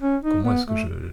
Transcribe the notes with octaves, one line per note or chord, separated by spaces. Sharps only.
C#4
D#4
B3
A3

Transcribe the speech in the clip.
Comment est-ce que je,